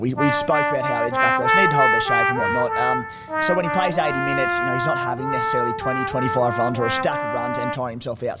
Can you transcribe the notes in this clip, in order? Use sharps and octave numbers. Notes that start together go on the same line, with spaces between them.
D4
D4
D4
C4
A4
A4
G4
A#4
A4
D#4
D4
F4
A4
G4
A4
F4
C4
D4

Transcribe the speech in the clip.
We, we spoke about how edge back need to hold their shape and whatnot. Um, so when he plays 80 minutes, you know, he's not having necessarily 20, 25 runs or a stack of runs and tiring himself out.